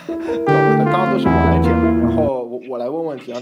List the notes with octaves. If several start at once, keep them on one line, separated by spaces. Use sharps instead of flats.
E4
A#4
D3 G4
A3
A3 F4
C4
E2 E4
E3
A#3 F4
E4
A#2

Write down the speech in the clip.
懂了，刚刚都是我来讲，然后我我来问问题啊。